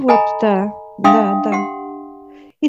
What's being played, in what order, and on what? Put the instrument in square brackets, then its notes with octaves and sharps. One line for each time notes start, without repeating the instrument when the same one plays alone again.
[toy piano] A4 D#5 G#5 A#5 B5
D4 E5 F5 G5 C6 D#6
G4 F#5 C6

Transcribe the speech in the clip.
плотность. вот, да, да, да. И